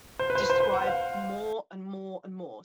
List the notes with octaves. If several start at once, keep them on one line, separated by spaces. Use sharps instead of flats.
C5
B4
C5
B4
C5
C5
F#5
F5